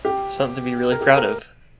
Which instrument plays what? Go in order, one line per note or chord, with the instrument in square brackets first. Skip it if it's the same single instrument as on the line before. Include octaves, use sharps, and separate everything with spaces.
[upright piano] G4
A#4
G4
A#4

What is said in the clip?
Something to be really proud of.